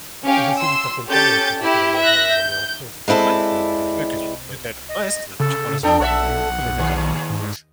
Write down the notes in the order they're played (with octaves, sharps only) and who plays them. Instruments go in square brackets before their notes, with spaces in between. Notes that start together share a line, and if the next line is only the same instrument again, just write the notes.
[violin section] C#4 G4 F5 G5
C6 E6
C#4 G4 A4 G6 A6
E4 G4
E5 F#6 A#6
G6
[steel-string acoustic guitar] G#3 C4 E4 A4 D5
[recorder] D#5
[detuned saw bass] C#3 [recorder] A4
[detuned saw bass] F2 [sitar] D4 A4 [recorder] G5
[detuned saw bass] B1 [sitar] A4 C#5 E5 [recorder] F#5
[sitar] D#2
[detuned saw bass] G#2